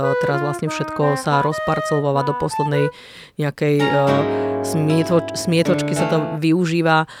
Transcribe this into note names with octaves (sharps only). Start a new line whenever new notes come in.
B4
F4
D#4
C4
B3
D#5
B3
A5
B4
C#4 A#4 A#5
G#2 F#3 A#3 D#4 E4 F#4
E4
D3
E3 A3 F5